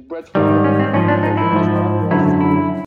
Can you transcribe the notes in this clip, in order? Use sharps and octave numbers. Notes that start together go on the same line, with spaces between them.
G#2 D#3 G3
C#4
C4
G#2 F3 C#4
D4
D#4
E4
G#2 F3
F#2 D3 F#3 E4
E4